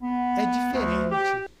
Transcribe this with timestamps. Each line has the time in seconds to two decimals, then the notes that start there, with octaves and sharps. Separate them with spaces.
0.01 B3
0.72 D2
1.12 G4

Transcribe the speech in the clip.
É diferente.